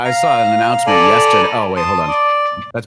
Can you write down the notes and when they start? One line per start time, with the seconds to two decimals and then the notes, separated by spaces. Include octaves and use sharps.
0.04 F5 A#5
0.87 A4 D5 G#5 A#5 B5
1.76 A5 C6 D#6
2.08 D5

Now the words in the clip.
I saw an announcement yesterday. Oh wait, hold on. That's